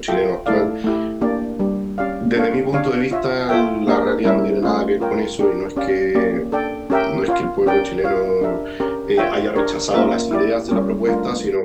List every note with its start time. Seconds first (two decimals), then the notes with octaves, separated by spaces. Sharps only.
0.08 F4 A4 E5 G5
0.46 A3 E4 A4 D5 F5
0.84 A3 E4 G4
1.21 A#3 D4 G4 D5
1.59 G3 D4 G4
1.98 C#4 G4 D5 F5
2.36 D4 A4 C#5 F5
2.74 D4 G4 C#5 F5
3.11 F4 C#5 E5
3.49 F4 A4 C#5 E5 G5
3.87 A#3 D4 G4 A#4
4.25 G3 C#4 E4 A#4 E5
4.63 A3 C#4 F4
5.00 F4 A#4 C#5 G5
5.39 D4 G4 A#4
5.76 C#4 G4 D5 F5
6.15 A#3 C#4 G4 D5
6.52 D4 A4 D5 G5
6.90 C#4 G4 A#4 E5 G5
7.28 F4 C#5 F5
7.66 C#4 G4 A#4 D5 G5
8.04 F4 C#5 F5
8.41 D4 G4 A#4 E5
8.80 C#4 G4 A#4
9.18 F4 C#5 E5 G5
9.55 D4 G4 A#4 C#5
9.94 A#3 C#4 F4 A#4 E5
10.31 E4 G4 D5
10.69 G3 C#4 G4
11.07 A3 D4 F4 A#4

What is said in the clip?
chileno actual. Desde mi punto de vista, la realidad no tiene nada que ver con eso y no es que, no es que el pueblo chileno eh, haya rechazado las ideas de la propuesta, sino